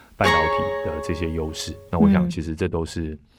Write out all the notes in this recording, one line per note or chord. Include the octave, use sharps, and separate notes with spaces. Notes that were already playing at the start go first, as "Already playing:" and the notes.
G#4 C#5 A#5 C#6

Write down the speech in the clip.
半导体的这些优势，那我想嗯其实这都是、